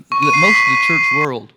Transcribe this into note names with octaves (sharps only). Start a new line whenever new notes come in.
C#6
D#7
C7
B6
C#6